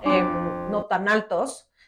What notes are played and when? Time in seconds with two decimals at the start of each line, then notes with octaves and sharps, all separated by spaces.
0.06 F2 D4 C6 D6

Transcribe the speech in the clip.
Em, no tan altos,